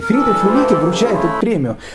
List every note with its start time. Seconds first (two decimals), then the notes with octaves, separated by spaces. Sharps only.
0.01 A#4
0.09 E3 A4
0.30 D4
0.34 D2 E4
0.45 F4
0.52 G4
0.59 A#3 A4
0.84 C#3
1.03 F4
1.09 A3 E4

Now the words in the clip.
Фридрих Великий вручает эту премию.